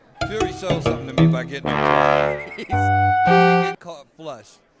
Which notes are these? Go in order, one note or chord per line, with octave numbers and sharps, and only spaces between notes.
F5
F#4
C#2
A#2
E2
D2
G2 F#5
F3 G4